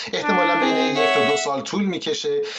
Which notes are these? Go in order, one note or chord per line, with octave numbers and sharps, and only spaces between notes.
D4
C4 G#4
C#5 E5 F#5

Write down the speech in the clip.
احتمالا بین یک تا دو سال طول می‌کشه